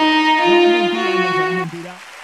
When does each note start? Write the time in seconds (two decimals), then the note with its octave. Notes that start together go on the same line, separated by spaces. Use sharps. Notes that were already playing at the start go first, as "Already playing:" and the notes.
Already playing: D#4
0.41 F4
0.96 F#4